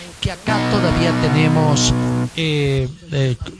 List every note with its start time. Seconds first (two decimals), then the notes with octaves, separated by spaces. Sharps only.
0.48 B2 D#4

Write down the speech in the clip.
que acá todavía tenemos eh, eh,